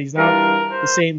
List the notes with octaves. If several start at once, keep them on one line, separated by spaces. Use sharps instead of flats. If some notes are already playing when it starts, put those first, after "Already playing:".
E3 G3 D4 F4 A#4
C5